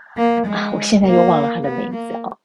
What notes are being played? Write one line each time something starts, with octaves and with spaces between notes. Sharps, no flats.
A#3
G#3
A#3
B3
A#3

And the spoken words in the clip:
啊，我现在又忘了他的名字哦。